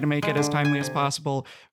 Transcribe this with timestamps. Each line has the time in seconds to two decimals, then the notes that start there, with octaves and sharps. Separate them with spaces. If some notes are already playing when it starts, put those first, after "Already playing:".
0.22 G#3
0.37 D3
0.65 G#5
0.81 C3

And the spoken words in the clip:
to make it as timely as possible,